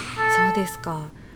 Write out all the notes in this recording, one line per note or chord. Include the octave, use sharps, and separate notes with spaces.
A4